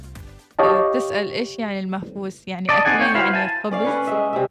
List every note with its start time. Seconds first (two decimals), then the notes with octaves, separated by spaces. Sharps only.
0.59 G4 C#5 D#5 F5 A5
2.69 D5 D#5 A5
2.85 C4 D#4 G#4 F#5 G#5
3.01 C#5 G5
3.14 E4 F#4 B4 C5 F5
3.33 G#5 A5
3.71 C#4 D5 F5
3.85 C#4 B4 C#5
4.07 G#3 E5
4.33 C3 D5 E5